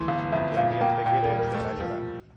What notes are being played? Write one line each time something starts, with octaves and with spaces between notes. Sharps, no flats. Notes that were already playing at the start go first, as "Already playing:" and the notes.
Already playing: E3 A3 C6
G1 F5
F2 E5
A#2 F5
A#3 G5
A#2 G5
A#4
G3
A#4
A3
F3